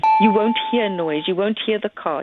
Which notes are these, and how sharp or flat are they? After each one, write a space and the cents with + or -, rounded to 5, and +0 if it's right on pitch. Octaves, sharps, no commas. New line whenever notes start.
A5 -5